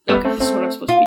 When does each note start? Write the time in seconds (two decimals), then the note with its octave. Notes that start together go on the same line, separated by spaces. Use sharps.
0.09 G3 B3
0.25 A3 C4
0.40 A3 C4
0.88 F4